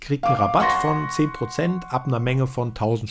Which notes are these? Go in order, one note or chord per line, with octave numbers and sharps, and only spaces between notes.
F5 D6
F#5 C6 C#6 A#6